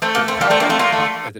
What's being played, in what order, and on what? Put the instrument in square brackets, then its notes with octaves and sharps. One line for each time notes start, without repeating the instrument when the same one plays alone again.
[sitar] A3 [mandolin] C4
[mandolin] A#3
C4
[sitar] G3 [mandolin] A#3
[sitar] A3 [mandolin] C4
[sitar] A#3 [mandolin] D4
[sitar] A3 [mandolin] F4
[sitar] A#3 [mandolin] F4
[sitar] A3